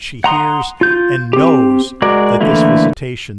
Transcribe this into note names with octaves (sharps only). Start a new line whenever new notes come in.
F#5 A#5 C6 D#6
F4 G6
C4 G4
G#3 F#4 A#4 D5
D3 E3 A3 A#3 E4